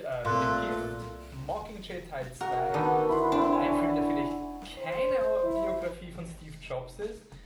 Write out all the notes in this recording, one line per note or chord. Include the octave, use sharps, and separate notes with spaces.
A#2 A3 C4 A4 F5 C6 F#6
F#4 A#4 F#5
D#3 B3 D4 A4
E4 B5 C6
C4 D4 E4
C#5 G#5
C5
E4